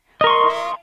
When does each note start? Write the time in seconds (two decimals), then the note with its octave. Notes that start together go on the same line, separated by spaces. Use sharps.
0.21 D#5
0.24 A#4
0.27 C#6
0.30 C6